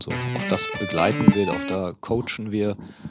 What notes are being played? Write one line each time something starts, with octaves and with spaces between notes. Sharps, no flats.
B2
G3
A4
D5
C4
D3
A5
C#4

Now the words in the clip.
So, auch das begleiten wir, auch da coachen wir.